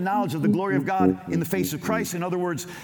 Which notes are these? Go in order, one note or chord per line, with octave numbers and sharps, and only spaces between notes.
B3
G#3
C#3
F#2
F2
F#2
F2